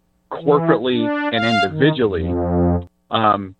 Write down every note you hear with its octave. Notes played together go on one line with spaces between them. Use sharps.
E3
D4
F5
D#3
F2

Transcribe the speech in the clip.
corporately and individually, um,